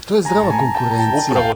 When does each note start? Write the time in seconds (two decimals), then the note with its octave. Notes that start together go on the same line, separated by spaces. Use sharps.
0.25 G#5 A#5
0.44 A5
0.50 G#5 A#5
0.75 G5 A5
0.91 A#5
0.99 G5 A5
1.36 F5 G5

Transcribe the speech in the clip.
to je zdrava konkurencija. upravo